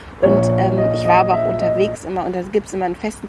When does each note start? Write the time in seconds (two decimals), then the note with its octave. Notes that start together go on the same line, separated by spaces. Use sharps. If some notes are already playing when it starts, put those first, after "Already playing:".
0.23 A#1 A#2 C#5
0.78 D#5
1.05 D#5
1.33 E5
1.61 D#5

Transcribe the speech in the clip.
Und ähm, ich war aber auch unterwegs immer und da gibt es immer einen festen